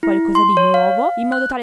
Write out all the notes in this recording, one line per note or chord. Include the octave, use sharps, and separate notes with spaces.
E4
C6
C#5
F5
F#6